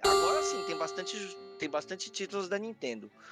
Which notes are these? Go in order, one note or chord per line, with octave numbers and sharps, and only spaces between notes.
G4 F5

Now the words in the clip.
Agora sim, tem bastante, tem bastante títulos da Nintendo.